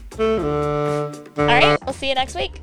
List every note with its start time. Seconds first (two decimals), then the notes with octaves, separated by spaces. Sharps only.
0.19 A3
0.38 F3
0.43 D3
1.38 D3
1.61 D3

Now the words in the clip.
All right, we'll see you next week.